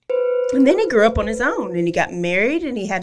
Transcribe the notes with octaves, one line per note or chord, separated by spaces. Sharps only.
B4 C5